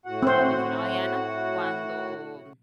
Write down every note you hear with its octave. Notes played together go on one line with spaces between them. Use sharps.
A2 F#4 F#5
C4 C5